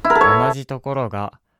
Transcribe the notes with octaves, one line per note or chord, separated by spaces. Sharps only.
E4
A#4
A4
C#5